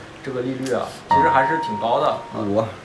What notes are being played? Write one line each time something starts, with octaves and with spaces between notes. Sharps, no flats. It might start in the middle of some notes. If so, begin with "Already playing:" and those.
A#5